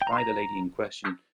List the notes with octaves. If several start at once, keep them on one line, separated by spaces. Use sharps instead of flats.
G5
A#5
C6
A#5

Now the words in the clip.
by the lady in question